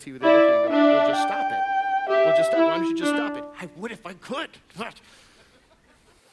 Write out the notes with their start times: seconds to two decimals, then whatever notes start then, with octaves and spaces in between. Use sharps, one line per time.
0.23 E4 D5
0.70 D4 E5
1.16 G5
2.09 G4 E5
2.56 E4
3.02 D4